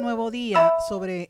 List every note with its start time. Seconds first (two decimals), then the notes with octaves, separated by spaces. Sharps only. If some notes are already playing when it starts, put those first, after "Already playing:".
Already playing: C#5
0.55 E5 B5 E6